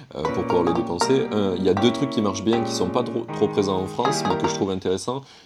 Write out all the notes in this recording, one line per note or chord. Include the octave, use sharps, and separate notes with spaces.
A#2 A#3 C#4 B4
A#4
G#4
G4
B2 G3 A#3 A#4
A#3 C#4 E4 G4
A#2 G#3 C#4 G4
D#3 G#3 D#4 G#4
D#3 G3 A#3 E4 G#4
G#4
A#4
A#4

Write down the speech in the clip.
pour pouvoir le dépenser. Il y a deux trucs qui marchent bien, qui sont pas trop, trop présents en France, mais que je trouve intéressants.